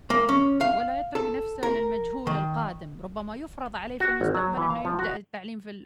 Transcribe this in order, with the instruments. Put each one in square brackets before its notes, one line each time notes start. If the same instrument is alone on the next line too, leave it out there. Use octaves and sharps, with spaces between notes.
[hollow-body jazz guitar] A#3
C#4
F5
A4
A#4
D#3
[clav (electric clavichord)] F#4
G#1
F#3
E3
F5
F3
F#4